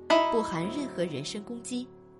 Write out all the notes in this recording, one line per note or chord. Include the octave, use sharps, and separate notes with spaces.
D#4 E4 B5